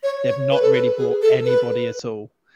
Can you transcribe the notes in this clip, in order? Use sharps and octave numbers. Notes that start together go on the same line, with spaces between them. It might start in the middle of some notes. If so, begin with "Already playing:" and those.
C#5
C#5
B4
A4
B4
G#4
A4
B4